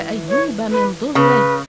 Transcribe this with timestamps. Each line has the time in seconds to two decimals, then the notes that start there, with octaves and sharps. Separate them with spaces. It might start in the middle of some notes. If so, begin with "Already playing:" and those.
Already playing: E3
0.29 C#5
0.72 B4
1.15 C#3 B4